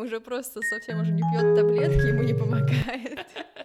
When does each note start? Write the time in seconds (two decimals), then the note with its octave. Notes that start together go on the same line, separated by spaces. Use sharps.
0.62 A#6
0.90 E3
1.22 G#5
1.39 G#4
1.78 C#3
1.99 G#6
2.18 A#2
2.53 C#3